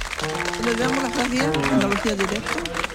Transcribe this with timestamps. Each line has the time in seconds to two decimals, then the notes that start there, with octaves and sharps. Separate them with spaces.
0.21 D#3
0.33 F3
0.81 D#3
0.86 F3
1.41 D#3
1.55 C#3
1.69 C3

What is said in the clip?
Les damos las gracias, Andalucía Directo.